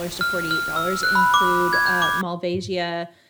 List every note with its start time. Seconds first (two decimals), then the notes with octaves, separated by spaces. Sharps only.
0.21 F6
0.51 F6
0.76 E6
1.03 F#6
1.15 B5
1.34 D6
1.73 G#6
1.86 G6
2.02 D6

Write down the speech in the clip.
to $48, include uh, Malvasia